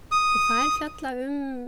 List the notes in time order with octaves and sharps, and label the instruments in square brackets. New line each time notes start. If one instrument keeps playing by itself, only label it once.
[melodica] D#6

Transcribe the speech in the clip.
og það er fjalla um